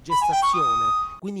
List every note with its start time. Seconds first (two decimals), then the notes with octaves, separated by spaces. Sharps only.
0.11 B5
0.22 G#5
0.32 G5
0.43 C#6
0.54 D#6